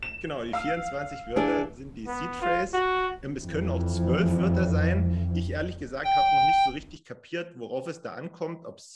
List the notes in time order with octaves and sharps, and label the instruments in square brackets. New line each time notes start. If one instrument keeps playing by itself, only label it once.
[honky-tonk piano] E7
F5 E6
[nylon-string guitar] E3 D4 G#4
[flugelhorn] B3
F4
F#4
[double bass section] F2 E3 F3
[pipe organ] G5